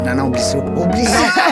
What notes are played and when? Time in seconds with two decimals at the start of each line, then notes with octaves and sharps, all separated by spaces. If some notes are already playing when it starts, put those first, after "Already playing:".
Already playing: F#2 D#5
0.13 F#3 A3
0.33 D#5
0.38 F#2 E5
0.63 F#3 A3
0.82 E5
0.89 D#2 F#5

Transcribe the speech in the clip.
Non, non, oublie ça. Oublie ça!